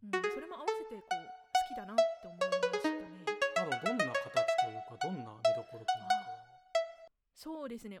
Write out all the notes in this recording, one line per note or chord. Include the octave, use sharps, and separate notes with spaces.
F#4
G#4
A4
F#5
F#5
E5
C#5
C#5
B4
G#4
D#4
G#4
C#5
E5
F#5
E5
D#5
C#5
E5
E5
F#5
F#5
E5
F#5
F#5
E5